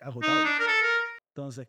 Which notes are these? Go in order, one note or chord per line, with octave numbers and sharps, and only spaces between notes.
D#4
D4
A#4
A4
A#4